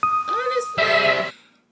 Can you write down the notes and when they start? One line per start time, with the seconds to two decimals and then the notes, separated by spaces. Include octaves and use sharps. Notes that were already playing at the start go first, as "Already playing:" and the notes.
0.03 D#6
0.78 G3 C5 E5